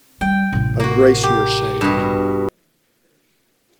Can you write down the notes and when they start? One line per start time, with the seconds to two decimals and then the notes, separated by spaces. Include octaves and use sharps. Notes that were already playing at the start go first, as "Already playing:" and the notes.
0.21 G3 G5
0.53 A1 C3
0.80 A#3 F#4
1.23 G4
1.81 G2 B2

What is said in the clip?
By grace ye are saved.